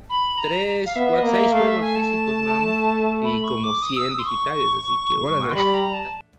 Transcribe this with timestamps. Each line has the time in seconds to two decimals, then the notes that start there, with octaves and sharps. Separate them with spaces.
0.10 B5
0.37 A#5
0.86 F5
0.96 B3 E5
1.14 D#5
1.24 A#3
1.34 E5
1.53 A3 F5
1.68 E5
1.81 G#5
1.95 A5
3.24 B5
3.44 C#6
3.63 D6
3.82 D#6
3.97 E6
4.11 D#6
4.19 C6
4.25 C#6
5.50 C6
5.54 G3 B5
5.74 A#5
5.93 A5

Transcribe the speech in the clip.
3, 4, 6 juegos físicos nada más. Y como 100 digitales, así que Órale. Los